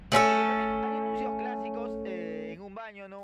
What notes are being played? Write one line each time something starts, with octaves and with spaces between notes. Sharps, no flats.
A3 C#4 F4 A4